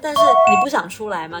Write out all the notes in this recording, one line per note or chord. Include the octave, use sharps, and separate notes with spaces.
E5 C#6
F#5
E5
F#5 E7